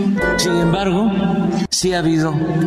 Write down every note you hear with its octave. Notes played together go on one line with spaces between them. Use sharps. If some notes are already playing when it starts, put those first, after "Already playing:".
F2 C#3 F3 A3 B4
A#4